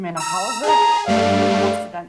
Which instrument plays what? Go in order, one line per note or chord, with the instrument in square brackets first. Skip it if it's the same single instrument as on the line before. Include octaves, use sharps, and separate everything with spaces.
[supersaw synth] A#5 E6
[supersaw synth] G#4 [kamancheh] A5 A#5
[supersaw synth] G2 G3 A3 [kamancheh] D5 F5